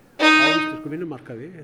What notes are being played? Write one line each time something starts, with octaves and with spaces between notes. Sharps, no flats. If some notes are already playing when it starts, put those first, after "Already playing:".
D#4